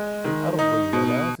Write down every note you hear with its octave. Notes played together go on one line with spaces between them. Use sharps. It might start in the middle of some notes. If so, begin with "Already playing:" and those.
Already playing: G#3
D#3
D#4
B2